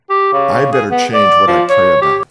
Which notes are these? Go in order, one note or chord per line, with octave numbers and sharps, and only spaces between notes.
G4
C#3
G#4
B3
D5
F3
C#5
G4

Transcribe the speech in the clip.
I better change what I pray about.